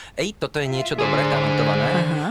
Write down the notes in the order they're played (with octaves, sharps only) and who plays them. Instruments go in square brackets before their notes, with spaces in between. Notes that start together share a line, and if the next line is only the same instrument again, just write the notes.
[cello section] F4 E5
[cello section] D3 [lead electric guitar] G#4 C5